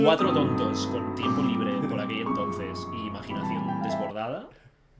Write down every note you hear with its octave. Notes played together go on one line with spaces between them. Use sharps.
G2 D#3 F#3 A3 C4 D#6
A#2 G3 C4 D6
F#2 C#3 F3 G#3 C#6
C3 E3 G3 B5
A5
G#5
G5
F5
E5